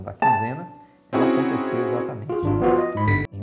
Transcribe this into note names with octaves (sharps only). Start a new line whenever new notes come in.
A5
C4 C#4 D#4 E4 F#4 G#4
F4 G#4
G#1 D4 F4
F3 B3 F4 F#4
D#5
G#2 B5
G1 D3 B6